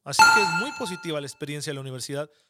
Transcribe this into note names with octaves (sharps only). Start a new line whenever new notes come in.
A5 F6